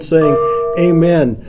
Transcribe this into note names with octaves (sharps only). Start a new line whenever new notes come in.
A#4 E5 D6